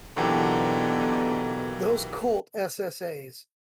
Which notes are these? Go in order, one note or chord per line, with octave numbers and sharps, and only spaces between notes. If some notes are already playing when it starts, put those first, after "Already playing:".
B1 B2 D3 E3 A#3 F#4 G4 A5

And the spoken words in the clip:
Those Colt SAAs